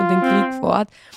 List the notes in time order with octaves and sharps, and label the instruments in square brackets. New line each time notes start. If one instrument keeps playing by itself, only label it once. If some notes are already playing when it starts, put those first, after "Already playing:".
Already playing: [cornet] F4
[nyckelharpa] C4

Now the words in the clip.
und den Krieg vor Ort